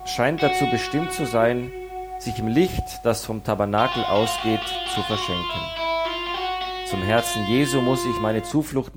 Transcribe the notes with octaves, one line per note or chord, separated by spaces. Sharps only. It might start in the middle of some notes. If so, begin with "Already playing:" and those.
Already playing: F#4
F#4
F4
F#4
F4
F#4
F4
F#4
F4
F#4
F4
F#4
F4
F#4
F4
E4
E4
F4
F4
F#4
F#4
F4
F4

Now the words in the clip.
scheint dazu bestimmt zu sein, sich im Licht, das vom Tabernakel ausgeht, zu verschenken. Zum Herzen Jesu muss ich meine Zuflucht